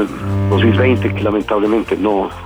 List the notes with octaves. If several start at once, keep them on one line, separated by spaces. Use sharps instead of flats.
G2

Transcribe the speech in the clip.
2020 que lamentablemente no,